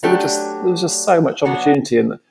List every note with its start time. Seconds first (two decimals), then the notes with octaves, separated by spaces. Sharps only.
0.03 F#3 A3 D4 G4
1.45 F#3 B3 D4 F#4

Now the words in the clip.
There were just there was just so much opportunity, and